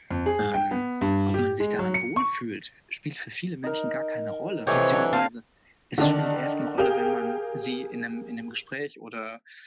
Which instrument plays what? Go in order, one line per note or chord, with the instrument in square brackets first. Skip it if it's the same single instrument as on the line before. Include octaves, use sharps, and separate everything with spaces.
[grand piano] F2
G#4
G5
B3
G2
G4
G#3
F#3
C#7
C#6
[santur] D#4 A#4
[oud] C3 F3 [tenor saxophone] E3 [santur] G4 A4 D#5 [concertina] C#5
[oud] F#3 [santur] D4
[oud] C4 [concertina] F5 [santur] A5
[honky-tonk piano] D3 D#3 D4
G4 G#4 A#4 F5 G5